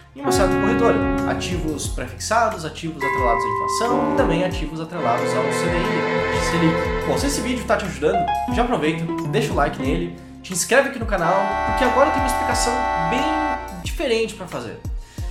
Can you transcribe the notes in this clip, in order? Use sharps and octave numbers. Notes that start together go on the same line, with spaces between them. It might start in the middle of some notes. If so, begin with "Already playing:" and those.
G1 F2 G#2 C3 C#4 F#4
G4 B5 C6 B6
D#2 D4
B2 E3 A4 B4 C5
F5
G#5
B3
E3
E4
D3
F2
C2
C4
D4 F#4 E5 G5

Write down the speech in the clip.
em uma certa corretora. Ativos prefixados, ativos atrelados à inflação e também ativos atrelados ao CDI, a taxa Selic. Bom, se esse vídeo está te ajudando, já aproveita, deixa o like nele, te inscreve aqui no canal, porque agora tem uma explicação bem diferente para fazer.